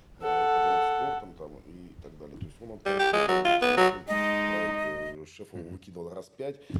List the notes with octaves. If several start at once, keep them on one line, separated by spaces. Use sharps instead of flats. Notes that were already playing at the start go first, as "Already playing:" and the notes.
A4 F#5
G3
G4
G#3
F#3
F4
B3
F#3
G#3 D#4 D#5